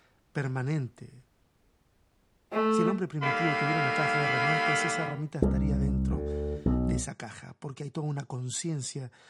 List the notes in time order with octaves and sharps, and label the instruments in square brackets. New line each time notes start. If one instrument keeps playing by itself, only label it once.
[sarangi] A3
[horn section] D#3 G3 A3 A#3 F5 B5
[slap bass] C2
D2
B1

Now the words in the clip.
permanente. Si el hombre primitivo tuviera una caja de herramientas, esa herramienta estaría dentro de esa caja, porque hay toda una conciencia